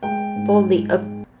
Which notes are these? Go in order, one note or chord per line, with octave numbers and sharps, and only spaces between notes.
G#3 G5
G#2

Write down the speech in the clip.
for, the, uh,